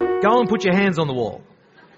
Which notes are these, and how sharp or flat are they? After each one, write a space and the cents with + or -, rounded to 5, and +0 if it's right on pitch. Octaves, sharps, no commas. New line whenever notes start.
F#4 -15 A#4 +0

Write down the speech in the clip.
go and put your hands on the wall.